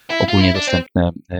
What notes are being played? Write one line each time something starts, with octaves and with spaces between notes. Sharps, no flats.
E4
F4
E4
D4
C4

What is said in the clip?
ogólnie dostępne